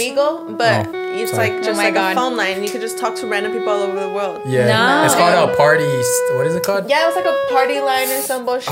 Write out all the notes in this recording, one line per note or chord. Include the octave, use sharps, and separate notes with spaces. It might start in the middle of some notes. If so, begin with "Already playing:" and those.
C#4
E4
F#4
E4
E4
F#4
G#4
B4
C#5
C#5
B4
G#4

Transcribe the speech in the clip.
Omegle, but Oh, it's sorry. like Oh just my like God. a phone line. You could just talk to random people all over the world. Yeah, No. it's called a party. What is it called? Yeah, it was like a party line or some bullshit.